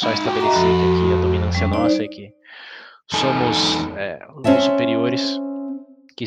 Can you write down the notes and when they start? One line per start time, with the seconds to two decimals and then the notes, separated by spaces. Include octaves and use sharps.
0.04 D#4 B5
0.26 F#4 G5
0.40 D#5 E5 A#5
0.54 F2 F#4 A4 B5
1.55 G3 C#4 D4
1.73 D#4 C5 D5
3.13 E2 D#4 A4 G#5
4.44 C4 C#4 C5 E5 A5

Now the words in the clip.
só estabelecer que aqui é a dominância nossa e que somos é, os superiores, que